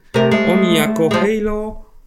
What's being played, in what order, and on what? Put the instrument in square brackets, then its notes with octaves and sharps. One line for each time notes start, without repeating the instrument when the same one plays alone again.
[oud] C3 A#4 [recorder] A3
[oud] G#3
F3 G#3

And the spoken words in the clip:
oni jako Halo,